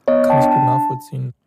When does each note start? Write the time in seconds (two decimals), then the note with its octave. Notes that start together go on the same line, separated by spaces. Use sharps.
0.08 B3 C#5 D#5
0.30 G5 A5
0.37 D4
0.51 A5